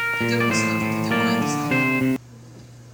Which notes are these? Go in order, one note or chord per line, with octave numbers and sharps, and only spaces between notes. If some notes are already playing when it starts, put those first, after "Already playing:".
Already playing: A#4
A#2
D5
A2 C5
A2
A#3 D5
D3
C3 C5
C3